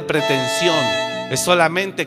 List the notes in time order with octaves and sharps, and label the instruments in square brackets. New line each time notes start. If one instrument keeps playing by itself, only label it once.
[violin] E5 A5